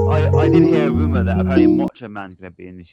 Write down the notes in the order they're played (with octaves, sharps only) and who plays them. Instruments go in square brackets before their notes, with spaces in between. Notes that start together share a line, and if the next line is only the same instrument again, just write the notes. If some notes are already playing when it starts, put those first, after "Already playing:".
Already playing: [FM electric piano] F#2 G#3 G#4 A#4
C#3
C3 G#4 A#4
E4 F#4
E3 E4 F#4
E4 F#4
A#3
F2
F#3
F#3
B3 D#4 F4